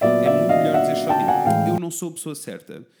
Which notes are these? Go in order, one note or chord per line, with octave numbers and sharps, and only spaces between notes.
A#2 F#3 B3 D5 E5
D5 E5
D#5 F5
E5 F#5
G5 A5
F#5 G#5
A2 E3 G#3 F5 G5